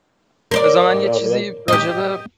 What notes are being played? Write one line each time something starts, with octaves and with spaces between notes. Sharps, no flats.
A#4 C5 D5
G4 D#5